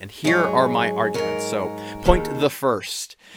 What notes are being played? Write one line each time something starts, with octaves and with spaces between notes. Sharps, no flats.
G#2 F#3 G#4
G#2 F#3 A#4
D#2 D#3 G#3